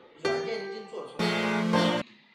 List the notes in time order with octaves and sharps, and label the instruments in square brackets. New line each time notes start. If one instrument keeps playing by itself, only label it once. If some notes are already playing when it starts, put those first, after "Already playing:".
[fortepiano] G4
[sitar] A#2 G#3 [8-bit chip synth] F3 A3
[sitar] A2 D4 [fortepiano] C5